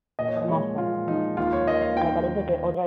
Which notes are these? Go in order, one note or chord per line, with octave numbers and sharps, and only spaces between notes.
A#2 D#5
C#5
D#5
F3 G#3 C#5
A#2 F4
F3 G#3 D#4
D#2 F4
C#5
D#3 A#3 D#5
F5
D#2 G5
D#3 A#3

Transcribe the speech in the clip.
hermoso. Así que me parece que otra